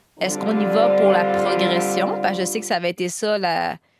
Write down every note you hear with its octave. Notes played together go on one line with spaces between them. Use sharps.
D3 G3 C4 D4 F4